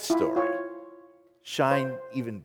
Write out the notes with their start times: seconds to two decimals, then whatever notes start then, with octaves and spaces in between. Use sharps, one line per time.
0.10 E4 F4
0.36 F4 C#5
1.71 C5